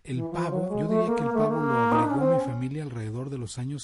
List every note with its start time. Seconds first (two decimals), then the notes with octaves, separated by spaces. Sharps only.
0.13 E3
0.31 F3
0.50 F#3
0.68 G#3
0.87 A3
1.06 A#3
1.20 A#3
1.34 A3
1.47 A#3
1.92 D#4
2.00 D4
2.10 C#4
2.19 C4
2.37 C#4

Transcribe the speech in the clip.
El pavo, yo diría que el pavo lo agregó mi familia alrededor de los años